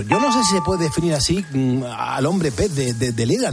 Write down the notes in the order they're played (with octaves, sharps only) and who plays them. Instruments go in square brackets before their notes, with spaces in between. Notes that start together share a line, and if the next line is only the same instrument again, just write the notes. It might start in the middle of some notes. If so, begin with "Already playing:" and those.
[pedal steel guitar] A5 D6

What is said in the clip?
Yo no sé si se puede definir así mm, al hombre pez de, de, de.